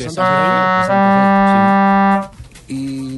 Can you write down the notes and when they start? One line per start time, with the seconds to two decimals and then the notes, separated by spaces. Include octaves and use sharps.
0.18 F#3
0.88 G3